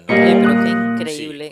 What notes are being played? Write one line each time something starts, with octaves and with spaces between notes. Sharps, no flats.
A#2 G3 A#3 D#5 C#7
D#6 F#6